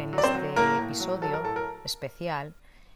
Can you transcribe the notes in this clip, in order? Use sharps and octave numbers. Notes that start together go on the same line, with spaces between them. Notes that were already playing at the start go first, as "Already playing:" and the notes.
Already playing: A2
F#3
D5
C4 C5
F#3
A2 A#3 A#4
A2
F#3
F#3 A4
A#4
A2 A4
A#4